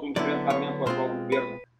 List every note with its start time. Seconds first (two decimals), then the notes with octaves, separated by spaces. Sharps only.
0.16 D3 F#3 B3 E4 D5
0.50 C#5
0.86 B2 G#3 C4 F4 C5
1.32 B4